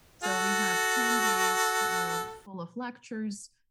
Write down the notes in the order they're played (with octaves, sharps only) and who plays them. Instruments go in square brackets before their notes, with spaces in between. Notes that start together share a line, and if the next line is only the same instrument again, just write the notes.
[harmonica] F#4 A4